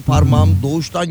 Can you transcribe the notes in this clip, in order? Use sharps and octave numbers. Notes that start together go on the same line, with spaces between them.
C3
F2
C3
A#2
F#2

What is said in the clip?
parmağım doğuştan